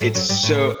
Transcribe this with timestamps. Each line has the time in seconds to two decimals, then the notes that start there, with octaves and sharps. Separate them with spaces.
0.01 A2 A3
0.15 F#2 F#3
0.29 G2 G3
0.43 A2 A3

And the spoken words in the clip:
it's so